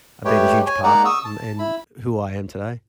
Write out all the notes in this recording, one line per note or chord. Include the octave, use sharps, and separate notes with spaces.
G#3 A3 G4 B4 C#5 G5
C#5 G#5
G#3 A#3 D#4 D5 F#5 A#5
C#6 D#6 E6
A5
E4 B5